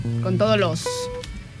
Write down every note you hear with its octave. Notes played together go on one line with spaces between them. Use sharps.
A#2
B4